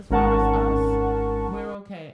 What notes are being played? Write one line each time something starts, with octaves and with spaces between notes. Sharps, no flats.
G#1 C#4 A#4 F#5 A5 C#6